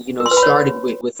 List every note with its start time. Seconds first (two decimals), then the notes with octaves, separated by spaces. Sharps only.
0.20 A#4
0.26 C6
0.31 B4
0.37 B5
0.43 C#5